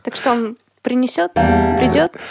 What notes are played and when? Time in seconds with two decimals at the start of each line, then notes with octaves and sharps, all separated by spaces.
1.36 E2 G3 A#3 F5 A5
1.79 F#3